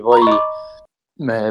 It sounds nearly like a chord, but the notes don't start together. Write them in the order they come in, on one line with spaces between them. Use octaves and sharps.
A#5 B5 C#6 D#5 D6